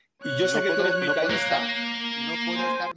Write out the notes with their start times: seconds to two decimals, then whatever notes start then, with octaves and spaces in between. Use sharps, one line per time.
0.22 C#5 F#6
1.30 A#3
2.56 C5 G#5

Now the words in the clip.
Y yo sé No que tú puedo- eres no puedo estar- no puedo estar